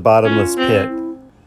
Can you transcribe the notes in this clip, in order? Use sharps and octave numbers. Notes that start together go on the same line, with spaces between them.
C#4 F4
C4
E4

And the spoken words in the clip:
bottomless pit.